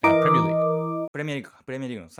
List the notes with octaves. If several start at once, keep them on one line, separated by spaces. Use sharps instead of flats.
E3 A#4 D#5 D6